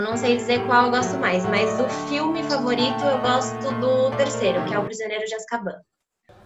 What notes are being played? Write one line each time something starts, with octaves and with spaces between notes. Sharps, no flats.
A2 G3 A#3 A#4
A4
A2 G3 A#3 G4
G4
A2 F#3 A3 F#4
G4
G4
A2 F#3 A3 F#4
D5
D#5
G5
D3 A3
D3 A3
A#2 A3 A5
G5
F#5
D#5
A#2 A3
A#2 A3
A#2 A3 D5
C5
A#4
G4
C3 D#3 F#3 A3 G4